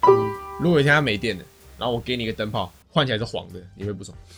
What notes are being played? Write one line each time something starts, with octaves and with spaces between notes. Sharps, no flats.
G4 B5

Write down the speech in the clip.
嗯，如果有一天它没电了，然后我给你一个灯泡，换起来是黄的，你会不爽？